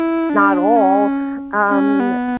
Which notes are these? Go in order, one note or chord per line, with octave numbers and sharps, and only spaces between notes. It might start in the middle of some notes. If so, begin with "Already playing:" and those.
Already playing: E4
D4
C#4
C#4
B3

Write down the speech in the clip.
not all. Um,